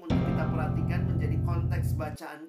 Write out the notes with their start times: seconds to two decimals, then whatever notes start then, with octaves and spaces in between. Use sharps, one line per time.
0.10 F1 A#1 C4